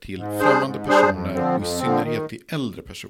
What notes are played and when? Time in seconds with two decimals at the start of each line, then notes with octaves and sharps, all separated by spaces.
0.17 G#2
0.39 G3 D4 G#4 C5
0.63 G#2
0.86 G3 D4 G#4 C5
1.09 F2
1.33 D3 F3 C4
1.57 F2
1.79 D3 F3 C4
2.03 D#3